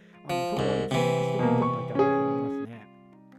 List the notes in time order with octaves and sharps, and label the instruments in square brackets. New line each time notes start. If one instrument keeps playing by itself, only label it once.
[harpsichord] F3
C2 G#2
C3 E3
[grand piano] B2 A#3
C#6
C#4 G#4